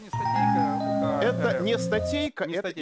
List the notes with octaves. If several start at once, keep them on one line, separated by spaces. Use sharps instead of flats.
A#2 A#5
G5
G#3 C#4 G#5
A#2 G5
G#3 C#4 D#5
A#2 C#5
F3 C4 C5
A#2
F3 C4
F2 D#5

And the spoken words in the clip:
не статейка УК Это не статейка, не это, статейка.